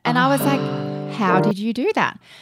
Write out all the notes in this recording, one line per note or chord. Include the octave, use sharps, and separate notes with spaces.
D3 G3 C4
D#3 G3 D4 F4 A#4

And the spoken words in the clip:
And I was like, how did you do that?